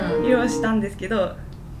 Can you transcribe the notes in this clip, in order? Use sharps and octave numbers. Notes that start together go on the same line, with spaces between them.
D4
A#4
C5
D#4
C#4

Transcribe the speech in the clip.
披露したんですけど、